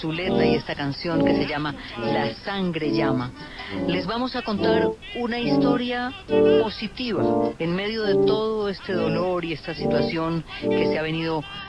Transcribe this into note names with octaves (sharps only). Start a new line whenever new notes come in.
C#2 C#3 G3 A#3
A#1 A2 G3 C#4
A#2 A3 C#4
D3 A3 E4
G2 F3 C#4
G2 F3 A3 E4 A4
D3 G3 C#4
A#2 G3 D4 A4
A#2 A3 D4 F4 A#4
C#3 G3 D4 G4
A2 E3 A3 C#4
F2 D3 G3 A#3
A#2 G3 D4 A4